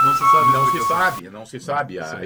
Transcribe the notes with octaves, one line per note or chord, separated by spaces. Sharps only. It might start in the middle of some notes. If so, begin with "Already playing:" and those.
Already playing: E6
C#6
C#6